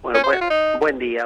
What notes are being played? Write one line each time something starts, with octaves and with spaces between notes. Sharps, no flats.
C#4
C5
F#4
F4
D#4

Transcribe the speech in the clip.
Bueno, buen día.